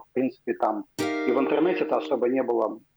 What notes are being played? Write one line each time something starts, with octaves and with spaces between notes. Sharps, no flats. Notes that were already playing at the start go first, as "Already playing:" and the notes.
D#4 G4 A#4 D5 E5 F5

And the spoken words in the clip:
в принципе, там и в интернете-то особо не было